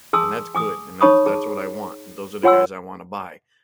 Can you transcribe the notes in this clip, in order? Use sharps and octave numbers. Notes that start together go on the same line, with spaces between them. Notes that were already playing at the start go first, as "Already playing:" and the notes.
G#4 G#5 A5 C6 D#6 E6
G#5 D6 D#6
D#4 C#5 A5 B5 C#6 D#6
G#4 A5
F4 C#5 F#5 G#5 C6 E6